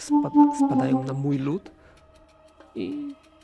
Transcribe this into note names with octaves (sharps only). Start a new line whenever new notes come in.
D4
D4
C#4
C4
C4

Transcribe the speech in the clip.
spa- spadają na mój lud. I